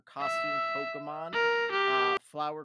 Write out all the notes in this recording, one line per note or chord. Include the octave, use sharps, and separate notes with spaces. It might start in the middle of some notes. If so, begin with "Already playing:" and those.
E5
A#4
G4